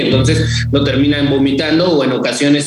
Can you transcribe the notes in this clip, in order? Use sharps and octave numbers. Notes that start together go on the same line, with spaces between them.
D#2 A#2